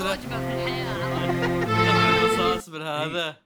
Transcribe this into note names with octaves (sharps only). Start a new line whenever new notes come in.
C3 F3
C3 F3
A2 F3 A4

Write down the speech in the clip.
وجبة في الحياة عرفت؟ بيحط لك رصاص بالهذا.